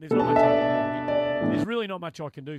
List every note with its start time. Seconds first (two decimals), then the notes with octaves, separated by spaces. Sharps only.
0.11 B2 B3 D4 A4
0.20 A5
0.36 E5
0.43 D5
1.08 D5
1.41 A2 E3 B3 D4